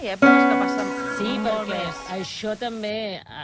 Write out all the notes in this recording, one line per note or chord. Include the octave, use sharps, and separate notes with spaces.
B3 C#4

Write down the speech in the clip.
Hi ha èpoques que passen Sí, molt perquè més. això també...